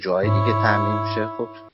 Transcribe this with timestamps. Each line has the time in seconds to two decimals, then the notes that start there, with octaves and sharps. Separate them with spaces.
0.23 G#2 E4 C#5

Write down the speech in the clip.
جای دیگه تعمین میشه. خب